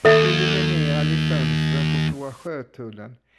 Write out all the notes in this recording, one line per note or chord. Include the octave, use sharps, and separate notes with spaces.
D#2 A4 E5